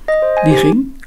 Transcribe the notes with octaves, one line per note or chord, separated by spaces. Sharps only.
D#5
C5
G#5
G4